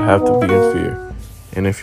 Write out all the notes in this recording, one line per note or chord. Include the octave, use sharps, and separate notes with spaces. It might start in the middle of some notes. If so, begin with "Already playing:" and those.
Already playing: D#4
B3
E4
A#3 F#4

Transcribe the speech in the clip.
have to be in fear, and if